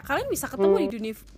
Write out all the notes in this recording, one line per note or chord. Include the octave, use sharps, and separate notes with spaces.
G3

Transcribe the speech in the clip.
Kalian bisa ketemu di dunia